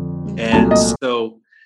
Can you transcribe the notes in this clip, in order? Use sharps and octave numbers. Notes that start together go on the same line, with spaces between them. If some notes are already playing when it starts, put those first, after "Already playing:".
Already playing: F2 D3
C2 A#2 F#3 A3 A5
D#5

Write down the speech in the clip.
Mm-hmm. And so